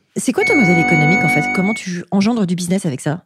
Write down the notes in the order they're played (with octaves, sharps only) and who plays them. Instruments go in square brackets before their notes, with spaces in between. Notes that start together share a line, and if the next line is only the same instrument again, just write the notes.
[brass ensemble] G1 B3 F#5 [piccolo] C#7